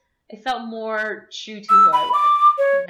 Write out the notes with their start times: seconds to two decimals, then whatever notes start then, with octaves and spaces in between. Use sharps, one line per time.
1.69 E6
1.93 B5
2.13 D6
2.58 C#5